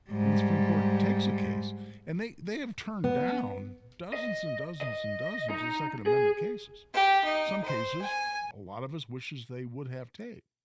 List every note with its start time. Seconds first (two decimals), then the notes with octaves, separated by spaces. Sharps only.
0.10 G#2 G3
3.04 B3
4.13 D#5
4.81 D#5
5.49 D#4
6.06 G#4
6.94 G4
7.24 D#4
7.64 C5
8.01 G#5